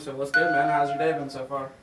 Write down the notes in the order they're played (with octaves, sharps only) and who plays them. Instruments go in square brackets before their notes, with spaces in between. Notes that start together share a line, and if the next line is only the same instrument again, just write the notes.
[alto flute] F5 [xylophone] F#6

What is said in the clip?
So what's good, man? How's your day been so far?